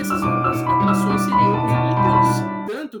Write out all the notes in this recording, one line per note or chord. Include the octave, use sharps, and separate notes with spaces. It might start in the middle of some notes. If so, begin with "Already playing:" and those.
Already playing: G3 D4
E6
B2 D6
E6
B2
B5
G3
E6
D4 D6
B5
B2
A5
B2
A5
G3 B5
A5
B5
D4